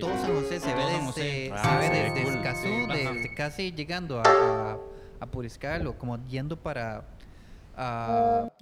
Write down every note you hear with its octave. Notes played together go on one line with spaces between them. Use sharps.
A#2 C4 F#4 A#4
C#4 G#4
D3 A3 C#4 C5 A5
A2 D3 D#3 F3 D#4 F4 G4 C#7
G4 A4 C#5 D#5 F5
A#3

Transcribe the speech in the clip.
Todo San José se ve desde, José. Ah, se ve se ve desde cool, Escazú, sí. desde casi llegando a, a, a Puriscal o como yendo para, a-